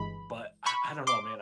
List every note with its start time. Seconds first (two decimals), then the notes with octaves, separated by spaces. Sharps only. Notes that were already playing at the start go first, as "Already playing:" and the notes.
Already playing: G1 G2 E3 G#3 B5
0.66 B5 C#6
1.07 C6 D6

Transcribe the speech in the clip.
but I don't know, man.